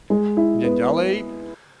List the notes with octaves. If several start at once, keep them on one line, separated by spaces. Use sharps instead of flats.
G#3
E4
B3